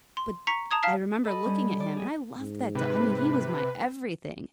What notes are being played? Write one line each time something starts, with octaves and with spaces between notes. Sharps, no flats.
C6
A#5 C#6 B6 C#7
A5 A#5 D#6 G#6
F5 A5 F6 B6 C7
A4 D#5 B5
G3 C#4
D5
G#4
G#2
C3 B4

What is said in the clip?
But I remember looking at him, and I loved that dog. I mean, he was my everything.